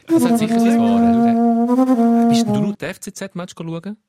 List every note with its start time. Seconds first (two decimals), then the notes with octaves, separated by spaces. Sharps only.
0.09 E4
0.20 B3
0.29 A#3
0.38 A3
0.48 A#3
1.67 B3
1.76 C4
1.87 C4
1.96 A#3
2.45 G#3